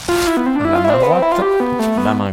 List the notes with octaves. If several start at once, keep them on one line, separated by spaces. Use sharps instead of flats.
F4
E4
B3
C4
D4
E4
F4
E4
D4
C4
B3
C4
E4
F4
G4
B3
A3
B3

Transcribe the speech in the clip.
La main droite, la main